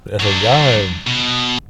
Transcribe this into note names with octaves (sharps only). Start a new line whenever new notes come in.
F#3 D4
B2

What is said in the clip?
Altså, jeg øh,